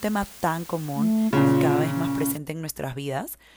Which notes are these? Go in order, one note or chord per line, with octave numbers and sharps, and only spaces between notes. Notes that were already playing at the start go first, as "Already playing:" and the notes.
A3
A#2 C#3 F4
C#4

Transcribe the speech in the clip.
tema tan común y cada vez más presente en nuestras vidas,